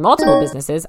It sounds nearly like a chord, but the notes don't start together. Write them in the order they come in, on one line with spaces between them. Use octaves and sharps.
D#4 G5 C#5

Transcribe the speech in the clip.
multiple businesses,